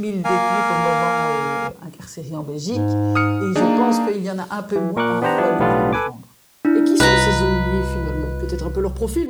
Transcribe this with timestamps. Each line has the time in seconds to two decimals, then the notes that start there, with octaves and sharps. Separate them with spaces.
0.24 A#3 A#4 F5 G#5
2.72 G#2
3.15 D#6 F6 C#7
3.55 A#3 D4 D#4 G#4
4.76 E3
4.96 A#2 A#4 C#6 D6 F#6
5.22 B3 D4 G4 C5 F#5 A#5
5.38 F3 G3 B3 D4 E4
5.59 B1 A2 G3 B3 D4 F4
5.93 A4 B4 G#5 D6
6.65 D4 E4
7.00 C2 F4 B4 D#5 A#5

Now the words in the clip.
000 détenus pour le moment incarcérés en Belgique. Et je pense qu'il y en a un peu moins en Wallonie qu'en Flandre. Et qui sont ces aumôniers finalement? Peut-être un peu leur profil,